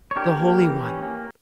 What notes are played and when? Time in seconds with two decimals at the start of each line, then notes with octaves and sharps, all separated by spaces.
0.11 C#5
0.16 D4 G4 A#4
0.38 A#3
0.60 E3
0.81 C#4
1.02 A#3